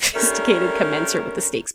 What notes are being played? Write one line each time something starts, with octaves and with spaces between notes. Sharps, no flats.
D#3 G3 A3 C#4 D4 A#4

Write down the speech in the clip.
sophisticated commensurate with the stakes.